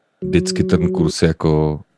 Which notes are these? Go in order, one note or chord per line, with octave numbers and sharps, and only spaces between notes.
F#3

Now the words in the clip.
vždycky ten kurz je jako